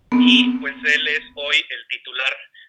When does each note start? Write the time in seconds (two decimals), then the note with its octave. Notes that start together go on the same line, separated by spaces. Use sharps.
0.12 B3 C4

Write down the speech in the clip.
y pues él es hoy el titular